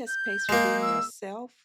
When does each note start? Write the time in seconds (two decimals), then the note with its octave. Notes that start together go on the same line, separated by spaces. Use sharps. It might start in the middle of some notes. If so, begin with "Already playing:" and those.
0.07 G6
0.49 G#3 A#3
0.82 E6